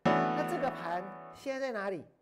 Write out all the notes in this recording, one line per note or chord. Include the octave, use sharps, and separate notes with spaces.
E3 A3 B3 C#4 D4 F#4